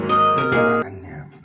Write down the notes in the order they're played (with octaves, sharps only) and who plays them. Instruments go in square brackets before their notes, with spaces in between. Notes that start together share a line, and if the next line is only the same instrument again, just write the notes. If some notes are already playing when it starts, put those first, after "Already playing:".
Already playing: [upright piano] G#2 D#3 F#3 A#3
[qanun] D#5
A#4
[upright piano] A#2 A#3 D#4 [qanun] G#4